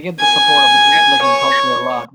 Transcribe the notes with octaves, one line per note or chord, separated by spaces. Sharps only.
G#5
C#5